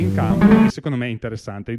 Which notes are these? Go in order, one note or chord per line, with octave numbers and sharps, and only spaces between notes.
G2
E3
G3
G3 G#3
A3